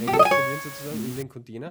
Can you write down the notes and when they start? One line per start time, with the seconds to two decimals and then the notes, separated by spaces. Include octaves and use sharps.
0.07 G4
0.13 A4
0.19 D#5
0.25 G#5
0.31 C#5